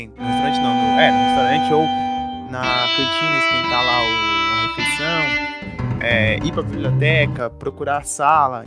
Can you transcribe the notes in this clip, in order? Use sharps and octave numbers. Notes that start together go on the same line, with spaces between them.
B3 G5
E4
E4
D4
E2
B2
E2
G#2
D3
A1
G#2
E4
C3
D#2
D#3